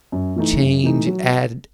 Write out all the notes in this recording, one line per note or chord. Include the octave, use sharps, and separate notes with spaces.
F#2
E3 A3 D#4
F#2
E3 A3 D#4
F#3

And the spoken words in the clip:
change, add,